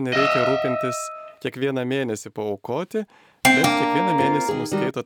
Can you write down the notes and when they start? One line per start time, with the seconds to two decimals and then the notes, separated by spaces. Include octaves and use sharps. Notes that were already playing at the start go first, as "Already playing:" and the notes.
0.13 D#5 E5
3.45 C4 E5
3.64 A#3 D4
4.18 C4 F4
4.49 D#3 G#4
4.72 D#3 G3 F#4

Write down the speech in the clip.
nereikia rūpintis kiekvieną mėnesį paukoti, bet kiekvieną mėnesį nuskaito